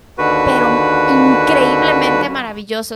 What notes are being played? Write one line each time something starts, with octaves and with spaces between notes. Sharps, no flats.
D#2 D3 F#4 B4